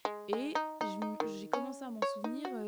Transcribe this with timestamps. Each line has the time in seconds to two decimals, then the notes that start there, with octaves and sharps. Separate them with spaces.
0.05 G#3
0.33 G#3
0.55 D#4
0.81 D#4
1.02 D#4
1.20 D#3
1.53 C#4
2.02 C#5
2.24 D#4
2.45 F#4